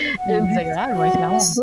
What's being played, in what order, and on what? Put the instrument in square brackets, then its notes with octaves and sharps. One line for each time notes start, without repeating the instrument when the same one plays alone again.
[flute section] F#5
[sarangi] F#4